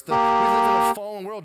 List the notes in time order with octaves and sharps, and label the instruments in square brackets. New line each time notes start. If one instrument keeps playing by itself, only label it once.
[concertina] A#3 G4